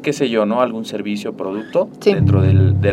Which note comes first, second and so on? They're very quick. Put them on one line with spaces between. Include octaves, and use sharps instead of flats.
E3 C3 G2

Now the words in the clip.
qué sé yo, ¿no? Algún servicio o producto Sí. dentro del- de